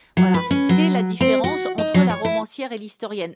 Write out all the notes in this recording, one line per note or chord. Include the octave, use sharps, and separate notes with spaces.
F#3
B4
C#4
F#3
C4
F#4
D#4
F#3
C#5
E4